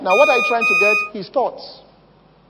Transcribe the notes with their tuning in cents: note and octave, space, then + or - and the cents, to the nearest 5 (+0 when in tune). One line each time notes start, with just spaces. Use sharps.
D#6 -25
D#6 +0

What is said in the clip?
Now, what are you trying to get? His thoughts